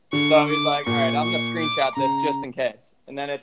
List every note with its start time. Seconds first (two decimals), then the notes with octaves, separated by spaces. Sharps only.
0.13 D3 C#6
0.49 D6
0.86 A#2 C#6
1.23 C#6
1.59 D6
1.96 C#3 A#5